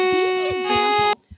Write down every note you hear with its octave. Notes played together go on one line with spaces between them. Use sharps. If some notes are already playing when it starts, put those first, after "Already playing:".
Already playing: F#4
G#4